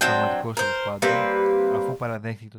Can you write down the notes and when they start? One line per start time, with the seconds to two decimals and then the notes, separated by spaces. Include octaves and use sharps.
0.01 F#3 C4 D4 G5
0.57 A#4 C5
1.02 G3 A#3 C4 B4